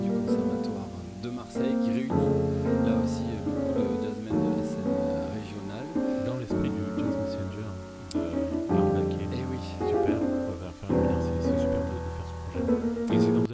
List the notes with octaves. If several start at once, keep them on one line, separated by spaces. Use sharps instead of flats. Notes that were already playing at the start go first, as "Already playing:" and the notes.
Already playing: A#2 G3
A#3
A3 B3
A#3 C4
F2 C#3 F3 A3
A#3 C4
D4
C#4
C4
A3 B3
D#2 D#3 F#3 A3
B3 C#4
C4 D4
F#2 D#3 F#3 A3
D4
C#4 D#4
D4 E4
C#4 D#4
D4 E4
F2 D3 G3 F4 G4
F#4 G#4
F4 G4
D4 E4
C4 D4
E2 B2 G3 C4 D4
B3 C#4
A#3 C4
A3 B3
A#3
A#3
A2 F3 G#3 A#3